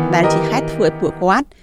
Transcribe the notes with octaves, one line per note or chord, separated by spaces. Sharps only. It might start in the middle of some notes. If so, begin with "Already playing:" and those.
Already playing: D#3 E3 B3
G4 A#4 D#5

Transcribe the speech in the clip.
ដែលជាហេតុធ្វើឲ្យពួកគាត់